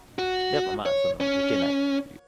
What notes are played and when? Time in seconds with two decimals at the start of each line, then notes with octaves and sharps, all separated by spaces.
0.19 F#4
0.86 C#5
1.21 C#4